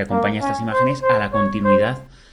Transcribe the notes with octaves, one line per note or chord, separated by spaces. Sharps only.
A#3
C#4
C5
C5
C#5
C5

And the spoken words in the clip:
acompaña estas imágenes a la continuidad